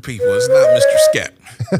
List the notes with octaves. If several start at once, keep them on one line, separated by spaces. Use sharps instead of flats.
B4
C5
D#5
C#5
D#5